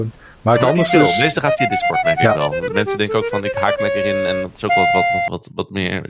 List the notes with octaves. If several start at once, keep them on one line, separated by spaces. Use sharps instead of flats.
D5
D#5
E5
F5
D#5
F5
F#5
F5
F#5
E5
F#5
D#5
D5
C5
B4
A4
A#4
G4
A4
A#4
B4
C5
C#5
D5
C#5
F5